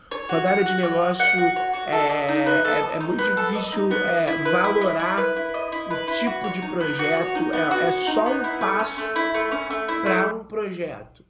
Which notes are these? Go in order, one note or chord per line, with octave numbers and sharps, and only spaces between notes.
C#5
F#4
F#5
F#4
C#5
F#4
F#5
F#4
C#5
F#4
A4
D#5
D#4
B3
A4
D#5
D#4
B3
A4
D#5
D#4
B3
D#5
E4
B4
E4
D#5
E4
B4
E4
D#5
E4
B4
E4
F#4
C#5
D#4
B3
F#4
C#5
D#4
B3
F#4
C#5
D#4
B3
E4
A3
C#4
A3
E4
A3
C#4
A3
E4
A3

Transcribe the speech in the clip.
Rodada de negócio é, é, é muito difícil é, valorar o tipo de projeto, é, é só um passo para um projeto.